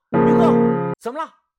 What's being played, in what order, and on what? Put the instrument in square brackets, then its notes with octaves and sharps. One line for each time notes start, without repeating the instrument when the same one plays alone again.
[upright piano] C#3 F3 [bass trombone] A#3